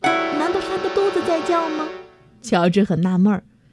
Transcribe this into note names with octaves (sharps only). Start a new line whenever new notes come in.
F#3 G3 A3 E4 F#5